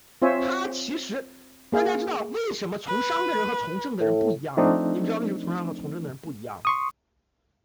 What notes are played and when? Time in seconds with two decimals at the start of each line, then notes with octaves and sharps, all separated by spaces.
0.22 C4 F4 C5 C#5 E5 G#5
1.72 A#3 G#4 F5
2.87 B4
4.01 A2
4.57 F3 A3 C4 D4 D#4
6.65 C6 C#6 D#6